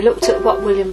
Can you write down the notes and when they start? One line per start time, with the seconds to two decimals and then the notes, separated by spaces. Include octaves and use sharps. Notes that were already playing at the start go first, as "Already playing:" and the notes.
0.22 F#4 G4 E5